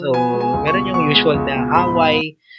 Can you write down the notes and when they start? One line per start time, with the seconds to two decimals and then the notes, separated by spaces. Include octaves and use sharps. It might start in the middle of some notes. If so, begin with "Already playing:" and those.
Already playing: F3
0.14 B3 G#5
0.34 G#3
0.41 G#5
0.53 C#2
0.67 C#6
0.74 B2
0.94 B3 C#6
1.14 G#3
1.34 C#2
1.55 B2
1.74 G#2 B5
1.95 B3